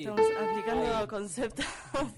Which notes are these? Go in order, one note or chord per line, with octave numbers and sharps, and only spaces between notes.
A4